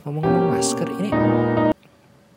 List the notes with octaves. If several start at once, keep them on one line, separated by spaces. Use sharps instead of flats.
B2 A#3 C#4 G4
A#2 G#3 B3 D#4
D#4